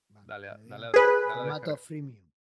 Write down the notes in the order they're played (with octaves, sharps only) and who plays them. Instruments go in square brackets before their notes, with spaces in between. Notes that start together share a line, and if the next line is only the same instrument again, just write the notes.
[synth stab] G#4 B4